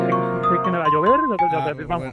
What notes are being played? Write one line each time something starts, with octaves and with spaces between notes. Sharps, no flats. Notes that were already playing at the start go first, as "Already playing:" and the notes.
Already playing: C3 F#3 A#3 F4 A#4
C#6
D#6
C#6
C6
C6
G#5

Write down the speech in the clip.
sé, que, sé que me va a llover, lo que- lo Ah, que- vamos.